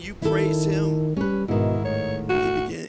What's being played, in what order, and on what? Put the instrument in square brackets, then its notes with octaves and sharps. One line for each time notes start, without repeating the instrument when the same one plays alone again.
[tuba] D#3 [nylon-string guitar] E4 A4
[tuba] G3 [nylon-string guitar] C#4 B4
[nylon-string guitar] G#2 D#3 [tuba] B2 [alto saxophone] E4
[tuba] A2 [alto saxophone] C#5
[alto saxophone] F#4